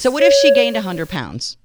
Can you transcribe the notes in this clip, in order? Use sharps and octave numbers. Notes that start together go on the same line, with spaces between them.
C#5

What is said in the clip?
So, what if she gained 100 pounds?